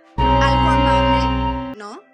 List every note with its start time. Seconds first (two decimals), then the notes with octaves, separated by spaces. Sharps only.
0.18 B1 C4 C#4 G#4 C#5 A#5